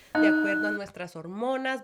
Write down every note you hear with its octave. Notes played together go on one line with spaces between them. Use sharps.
D#4 F#6